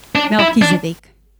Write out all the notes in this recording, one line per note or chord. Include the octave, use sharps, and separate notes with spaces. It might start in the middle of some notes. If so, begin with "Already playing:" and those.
D4
E4
D4